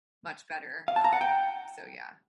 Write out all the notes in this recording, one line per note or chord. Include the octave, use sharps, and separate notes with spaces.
F5
A5
A#5
F#5
G5